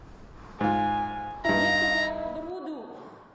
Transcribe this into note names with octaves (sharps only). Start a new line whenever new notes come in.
G#2 F4 G#5
G2 D#4 E4 A#5